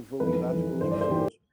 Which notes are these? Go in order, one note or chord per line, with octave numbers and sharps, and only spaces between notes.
F2 E3 B4
F2 E3
G2 E3 C5
D5
C5
E3 G4